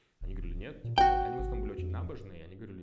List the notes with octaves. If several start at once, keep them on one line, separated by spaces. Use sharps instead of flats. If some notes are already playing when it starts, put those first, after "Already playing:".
D1
A#2
G#1 F#4 G5
G#1
F2